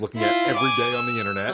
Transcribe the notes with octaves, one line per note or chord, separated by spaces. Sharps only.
E4 F4
G#5 D6
E6